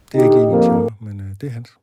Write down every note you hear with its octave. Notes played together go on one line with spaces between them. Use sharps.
D3 D#4 G4
F2 A#3